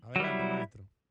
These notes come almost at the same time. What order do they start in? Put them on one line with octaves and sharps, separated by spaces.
F#3 G3 E4